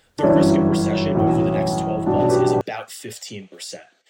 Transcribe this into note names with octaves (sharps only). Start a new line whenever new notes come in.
D4
G1 F#2 E3 C#4 E4
B1 A2 E3
B1 B2 D4
G4 B4